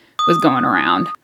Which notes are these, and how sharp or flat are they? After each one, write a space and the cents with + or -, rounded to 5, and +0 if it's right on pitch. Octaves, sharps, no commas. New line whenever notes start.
D#6 -15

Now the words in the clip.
was going around.